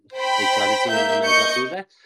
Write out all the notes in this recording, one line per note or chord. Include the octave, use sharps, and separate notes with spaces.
C5 G5 B5
A#3 E5 G6
D#5 C#6 G6 C#7